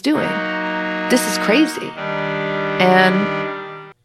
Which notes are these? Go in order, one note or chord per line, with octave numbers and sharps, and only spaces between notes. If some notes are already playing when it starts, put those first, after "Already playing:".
F#3 A#3 D#4
D#3 G3 D4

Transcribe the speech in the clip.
doing? This is crazy. And,